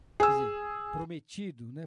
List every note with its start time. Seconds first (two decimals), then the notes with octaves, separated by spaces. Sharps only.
0.20 G#4 E6